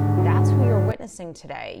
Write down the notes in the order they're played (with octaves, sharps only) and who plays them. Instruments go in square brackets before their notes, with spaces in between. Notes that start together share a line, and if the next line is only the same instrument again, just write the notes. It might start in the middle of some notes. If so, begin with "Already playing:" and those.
Already playing: [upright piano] D#2 D3 [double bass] G#2
[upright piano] F#3
D4